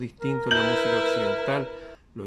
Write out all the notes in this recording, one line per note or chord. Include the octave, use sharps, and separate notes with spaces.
A#4
E4 B4 G6 F#7